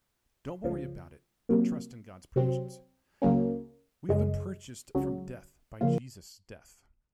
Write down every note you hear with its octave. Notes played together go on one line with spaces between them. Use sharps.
C#2 C#3 F3
C3 F#3 A#3
C3 F#3 C4
C#2 C#3 F#3 A#3 C#4
F#2 C#3 G#3
C#2 C#3 F#3
C#3 F3 A#3 F4